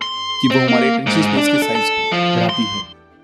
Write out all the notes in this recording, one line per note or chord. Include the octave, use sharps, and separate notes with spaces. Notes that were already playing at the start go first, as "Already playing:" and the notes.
C6
C4
A#3
G#2
D4
A4
A4
F3
C6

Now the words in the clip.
कि वो हमारे अटेंशन स्पेस के साइज़ को बढ़ाती है।